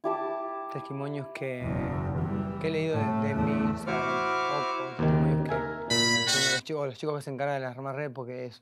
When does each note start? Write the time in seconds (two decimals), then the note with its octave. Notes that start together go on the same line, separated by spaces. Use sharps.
0.04 E4 G4 A5
1.61 F#1 E2
2.18 E3 G3
2.91 A2 A3
3.31 E2 A3
3.87 E4 F#4 C5 C#6 D6 F6
4.99 D#2 C3 D#3
5.49 A#4 E5 G#5
5.90 A#2 B5
6.27 F#4 G5